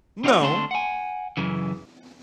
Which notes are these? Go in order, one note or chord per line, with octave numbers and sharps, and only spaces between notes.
C4 D#4 F4 F#4 D5
D3 A3 C4 D4 A5 C6
F#5 G#5
F#2 C#3 E3